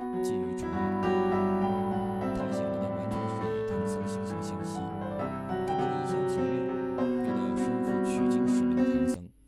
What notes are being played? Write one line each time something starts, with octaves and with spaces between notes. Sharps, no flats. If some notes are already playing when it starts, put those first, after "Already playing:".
Already playing: B3 F#4
F#3
F#3
E4
G2 F#4
F#3 G4
G2 E5
A2 G5
A2 F#5
C4 E5
C5
A2 D5
A2
A2
A3
G2
A3
E3
E3
F#5
G2
C5
D5
C3 E5
F#3 F#5
G5
C3 F#5
F#3
C4
C3
B2 C5
F#4
G3 E4
C4 F#4
G3 F#4
B2
B2
C4